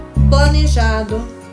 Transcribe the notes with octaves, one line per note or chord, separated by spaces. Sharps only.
C#2